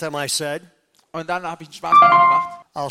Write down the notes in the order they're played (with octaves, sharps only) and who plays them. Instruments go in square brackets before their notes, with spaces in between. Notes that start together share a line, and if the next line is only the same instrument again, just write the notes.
[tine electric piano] D6
F5
C6